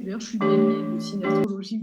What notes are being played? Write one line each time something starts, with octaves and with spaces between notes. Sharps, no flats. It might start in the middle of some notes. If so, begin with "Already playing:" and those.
E3 A3 D4 G4 C#5
E3 A3 D4 G4 C#5